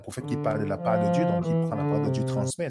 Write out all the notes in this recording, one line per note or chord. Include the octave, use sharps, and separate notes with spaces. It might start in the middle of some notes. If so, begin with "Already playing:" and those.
D3
F3
E3
D3
C3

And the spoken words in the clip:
prophète qui parle de la part de Dieu, donc qui prend la part de Dieu transmet.